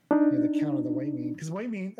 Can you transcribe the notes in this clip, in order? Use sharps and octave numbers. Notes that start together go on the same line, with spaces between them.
D4 D#4